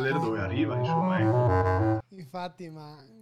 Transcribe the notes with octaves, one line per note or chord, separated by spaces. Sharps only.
E3
A2
F#2
A2
B2
E3
F#3
A2
B2
F#2
F#2
A2